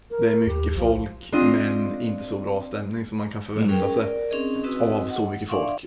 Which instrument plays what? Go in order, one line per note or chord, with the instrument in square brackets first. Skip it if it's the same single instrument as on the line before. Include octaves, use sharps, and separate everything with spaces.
[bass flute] A#4
[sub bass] D#2 [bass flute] G4
[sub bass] B1 [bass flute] F3
[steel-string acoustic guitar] C4 D4 F4 C5 D#5
[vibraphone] C#4 G#4 A#4 B4 G5
A#4 D5
C4 C#4 D#4 G#4 D#5
C4 D#4 F#4 B4 D#5 E6
F#5
D4 D5 E5 F5 C6 C#6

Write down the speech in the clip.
det är mycket folk men inte så bra stämning som man kan förvänta Mm. sig av så mycket folk.